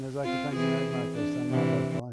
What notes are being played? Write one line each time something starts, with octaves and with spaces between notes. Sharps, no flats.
C4 F4
E3 C4 G#4
D4
C3 E3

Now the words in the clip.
Nezaketen günaydın arkadaşlar ne haber falan.